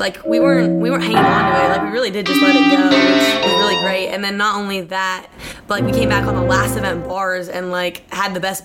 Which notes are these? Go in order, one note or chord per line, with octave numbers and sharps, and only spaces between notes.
E4 C#5 D#5
F3 C4
A#1 D#2
D#4
C#4 D4 G4 D#6
C3 A3
F2 F#3 A#5 B5
C2 A#2 C4